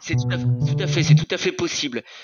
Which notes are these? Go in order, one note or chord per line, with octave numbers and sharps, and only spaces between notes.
B2
D3
D#3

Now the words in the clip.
C'est tout, à fait, c'est tout à fait possible.